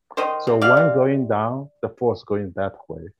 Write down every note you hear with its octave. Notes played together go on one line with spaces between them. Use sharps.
D#3 C5 D#5
C3
D5 F5
C3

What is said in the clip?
So one going down, the force going that way.